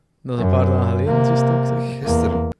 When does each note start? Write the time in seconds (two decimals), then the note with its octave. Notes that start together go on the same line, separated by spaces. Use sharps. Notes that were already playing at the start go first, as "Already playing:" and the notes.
0.38 F#2
1.07 C3 A#3
2.03 E2 A#3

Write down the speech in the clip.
Dat is een paar dagen geleden, juist ook zeker? Gisteren.